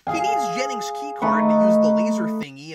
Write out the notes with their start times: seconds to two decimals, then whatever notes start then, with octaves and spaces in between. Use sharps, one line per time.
0.07 G#4 F5 G#5
1.22 A3 D#4 B4 C#6